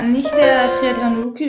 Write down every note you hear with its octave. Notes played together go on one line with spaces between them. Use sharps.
D#5
D5
F4 C5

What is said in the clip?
nicht der Triathlon-Rookie,